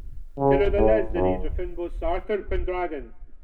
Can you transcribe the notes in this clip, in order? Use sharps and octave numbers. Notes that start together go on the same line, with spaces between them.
C#3
A2
F#2